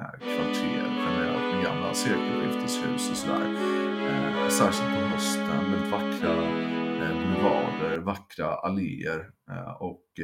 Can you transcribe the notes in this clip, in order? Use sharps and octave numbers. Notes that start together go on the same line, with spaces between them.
G#3 B3 D4 B4 D5
A4 C#5
G#4 B4
F#4 A4
G#3 C#4 E4
D4 F#4
E4 G#4
B4 D5
A4 C#5
E3 G#3 B3 E4 G#4
D4 F#4